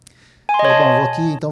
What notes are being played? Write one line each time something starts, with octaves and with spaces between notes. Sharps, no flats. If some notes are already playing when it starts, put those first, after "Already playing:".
G#5
C6
D#5
C#5
A5